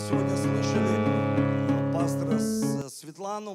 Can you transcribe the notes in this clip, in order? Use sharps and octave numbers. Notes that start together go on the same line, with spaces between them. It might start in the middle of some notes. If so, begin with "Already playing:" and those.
Already playing: G#2
C#3
C#3
A3
C#3
C#3
C#3
C#3
A3
C#3